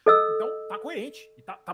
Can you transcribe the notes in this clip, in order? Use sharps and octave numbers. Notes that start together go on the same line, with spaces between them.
A4 D#5 E6